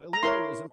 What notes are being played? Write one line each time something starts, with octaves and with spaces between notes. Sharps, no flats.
A#5
E4 A#4 C#5 C6